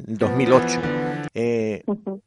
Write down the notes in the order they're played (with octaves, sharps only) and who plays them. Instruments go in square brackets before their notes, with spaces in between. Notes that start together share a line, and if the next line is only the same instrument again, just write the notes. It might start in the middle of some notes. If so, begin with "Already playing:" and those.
[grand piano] F3 [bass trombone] B3
[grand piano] F3
[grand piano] E3 [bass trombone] B3
[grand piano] D3 [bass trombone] B3